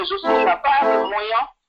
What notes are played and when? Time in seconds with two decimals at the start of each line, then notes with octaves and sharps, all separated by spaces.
0.23 A3 C4 E4
0.81 A3 C4 E4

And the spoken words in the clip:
aussi il n'a pas les moyens